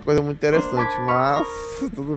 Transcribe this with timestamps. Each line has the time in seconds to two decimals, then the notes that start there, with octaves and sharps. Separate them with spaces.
0.52 A#3 D4 C5
0.77 A5 B5 D6 G#6 B6
1.08 B5 C#6 D#6 F6
1.36 A#4